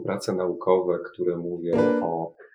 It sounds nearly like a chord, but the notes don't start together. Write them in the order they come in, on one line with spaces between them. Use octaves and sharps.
A#3 D4 B4